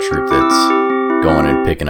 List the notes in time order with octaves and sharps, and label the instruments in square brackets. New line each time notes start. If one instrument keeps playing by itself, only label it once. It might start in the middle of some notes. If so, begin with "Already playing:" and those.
Already playing: [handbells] G4
C4
E4 D6
E6
C4 D6
G4
C4
E4
C4
G4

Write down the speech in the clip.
troop that's going and picking